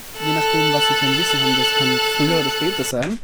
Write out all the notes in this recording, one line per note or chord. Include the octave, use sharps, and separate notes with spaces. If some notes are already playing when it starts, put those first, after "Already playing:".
A4 F#6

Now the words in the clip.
je nachdem, was sie für ein Wissen haben. Das kann früher Ja. oder später sein.